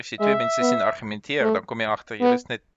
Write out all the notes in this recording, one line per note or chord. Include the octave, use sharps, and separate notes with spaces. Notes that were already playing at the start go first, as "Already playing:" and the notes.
G#3 E5
B3
A3
B3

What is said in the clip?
as jy twee mense sien argumenteer, dan kom jy agter julle is net